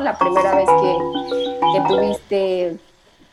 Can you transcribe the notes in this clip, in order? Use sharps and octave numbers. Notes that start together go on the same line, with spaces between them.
C#4 A#5 C#6
F4 A#5 C#6
C#4 F#5 A#5
B4 G#5 B5
C#4
F4
C#4
B4
C#4
F4 G#5 B5
C#4
F#5 A#5
B4 D#5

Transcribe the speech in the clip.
La primera vez que, que tuviste.